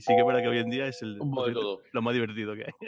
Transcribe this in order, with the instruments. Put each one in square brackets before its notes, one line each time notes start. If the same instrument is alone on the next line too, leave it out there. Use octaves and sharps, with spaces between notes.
[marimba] B4 F5 G5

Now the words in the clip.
sí que es verdad que hoy en día es el, lo más divertido que hay